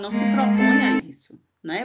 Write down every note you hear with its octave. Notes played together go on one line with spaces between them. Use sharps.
G#3 A#3
C4 A4